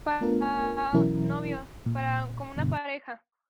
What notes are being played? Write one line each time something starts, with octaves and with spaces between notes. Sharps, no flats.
A3 B3 D4 F4 A#4
B2 E3 F#3 C#4 E4 A#4
A#2
G2 B2 D3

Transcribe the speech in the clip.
Para novios, para como una pareja.